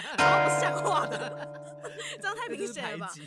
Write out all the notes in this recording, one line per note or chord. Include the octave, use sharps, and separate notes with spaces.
D3 E3 D#4 F4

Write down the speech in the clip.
超不像话的，这样太明显了吧？